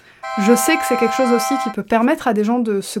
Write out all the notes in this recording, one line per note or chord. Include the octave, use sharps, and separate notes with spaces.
E5 G5 C6